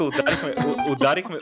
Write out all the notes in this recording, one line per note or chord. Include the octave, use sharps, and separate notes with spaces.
C#4
B3
G5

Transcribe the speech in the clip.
ударихме, ударихме,